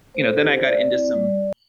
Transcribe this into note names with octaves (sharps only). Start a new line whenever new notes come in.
A3 C5
A4
C4 E4 G4
C5
A3 D5
C4 E4
G3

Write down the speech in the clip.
You know, then I got into some